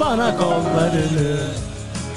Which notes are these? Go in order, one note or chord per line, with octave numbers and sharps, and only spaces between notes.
D2 D3 F3 D#5
D#5
F5
D2 D3 F3 D#5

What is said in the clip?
bana kollarını.